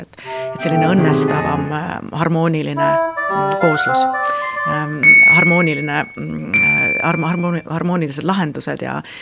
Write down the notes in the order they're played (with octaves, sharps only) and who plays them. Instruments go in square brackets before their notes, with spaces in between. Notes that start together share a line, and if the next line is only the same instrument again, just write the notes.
[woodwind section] C3
[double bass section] G2 B2 D3 [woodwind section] B3 E5 G5
[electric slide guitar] D#3 F#3 C4 [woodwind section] A3 G4 G#4
[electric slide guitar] F2 G#4 [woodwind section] D#5 F#5 A5
[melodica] E4
D5
G3
F5
F#5
C4
D5
C6
D5
[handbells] C#7
D7